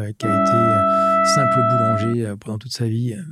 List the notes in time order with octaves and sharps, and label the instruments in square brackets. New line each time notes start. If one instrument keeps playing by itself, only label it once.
[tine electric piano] G3 C#4 E4 [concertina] E5